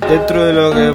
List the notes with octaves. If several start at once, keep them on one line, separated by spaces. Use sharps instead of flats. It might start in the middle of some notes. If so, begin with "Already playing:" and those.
G#3
A#3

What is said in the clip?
dentro de lo que